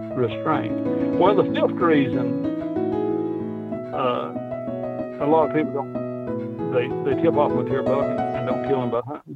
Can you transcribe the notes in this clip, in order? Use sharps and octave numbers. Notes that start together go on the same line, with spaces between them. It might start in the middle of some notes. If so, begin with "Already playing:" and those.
Already playing: A2 E5
D#5
A2
C#5
A2 D#4
C#4
E3 B3
C#4
E3 B3
C#4
A2
E3 B3
E3 C#4
E3 D#4
E4
A2 F#4
G#4
E3
A2
B2 E5
F#5
B2
B2 D#5
E5
B2 C#5
D#5
B2 D#5
E5
B2
E5
B2
B2 D#5
A2 B4
E3 G#4
E3 F#4
E4
A2
G#4
B4
B2 A4
C#5
B2 D#5
E5
B2 F#5
E5
B2 D#5
F#5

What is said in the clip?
restraint. Well, the fifth reason uh, a lot of people don't they they tip off a mature buck and, and don't kill them by hunting.